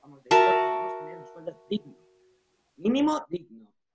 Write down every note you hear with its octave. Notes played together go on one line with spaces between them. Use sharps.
F#4 A#4 E5 A5